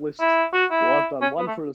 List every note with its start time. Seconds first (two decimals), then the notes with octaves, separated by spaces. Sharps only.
0.20 E4
0.53 F#4
0.71 E4
1.22 C#4
1.39 B3
1.47 A3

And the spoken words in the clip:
listed, well, I've done one for the